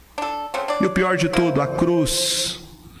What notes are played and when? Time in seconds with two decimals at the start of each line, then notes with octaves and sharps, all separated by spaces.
0.18 D4 A4
0.54 C#3 A3 C4 C#5
0.68 D4 D5
1.33 A#3 E4 C5